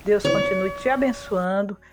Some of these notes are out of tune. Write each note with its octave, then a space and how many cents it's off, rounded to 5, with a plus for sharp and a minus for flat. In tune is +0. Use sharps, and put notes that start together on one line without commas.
C#5 +40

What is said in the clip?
Deus continue te abençoando,